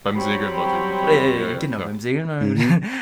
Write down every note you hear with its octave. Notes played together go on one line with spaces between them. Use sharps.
F#3 G3 C4 C#5 G5 B5